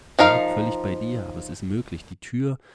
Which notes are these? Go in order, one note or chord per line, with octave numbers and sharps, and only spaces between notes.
F3 D#4 A#4 F5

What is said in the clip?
das liegt völlig bei dir, aber es ist möglich. Die Tür